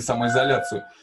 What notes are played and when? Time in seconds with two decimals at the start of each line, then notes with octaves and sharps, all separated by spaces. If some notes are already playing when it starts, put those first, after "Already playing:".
0.13 F5
0.21 G6
0.30 F#6